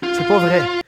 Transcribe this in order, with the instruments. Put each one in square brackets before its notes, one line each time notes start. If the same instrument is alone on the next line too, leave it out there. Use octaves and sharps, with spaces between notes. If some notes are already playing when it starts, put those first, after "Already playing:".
[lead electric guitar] F4
F4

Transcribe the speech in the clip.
C'est pas vrai.